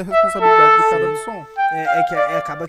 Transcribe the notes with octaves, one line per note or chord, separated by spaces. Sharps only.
E5
A4
G5
F5
D5